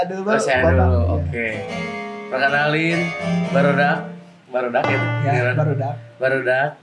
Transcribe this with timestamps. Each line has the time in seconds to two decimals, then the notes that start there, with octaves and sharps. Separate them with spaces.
0.51 F2
1.53 A2 E3
1.68 G#3 A#3 C#4 F5
2.47 A3
2.90 C#4 D#4 F4 G#4 D5 F#5
3.19 F3 G#3 E4 G4
3.44 D3 F3 G#3 A#3
4.84 A#2 D4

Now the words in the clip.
dulu Oh, saya Bapak. dulu. Ya. Oke. Perkenalin Barodak. Barodak itu? ya, baru dah Barudak.